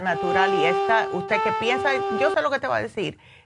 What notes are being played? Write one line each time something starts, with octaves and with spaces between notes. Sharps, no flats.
G4
A4
G4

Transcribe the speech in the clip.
natural y esta, ¿usted qué piensa? Yo sé lo que te va a decir,